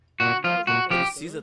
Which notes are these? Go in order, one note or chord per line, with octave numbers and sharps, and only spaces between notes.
A#2 F#4
F3 F4
A#2 F#4
F3 G4